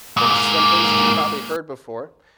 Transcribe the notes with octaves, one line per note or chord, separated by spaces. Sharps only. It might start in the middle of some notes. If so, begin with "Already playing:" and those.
G#2 A#3